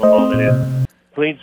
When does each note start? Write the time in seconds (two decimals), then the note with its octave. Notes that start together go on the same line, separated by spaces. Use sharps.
0.03 A3 C5 D#5
0.18 C4
0.34 A#2
0.48 C3
0.63 C3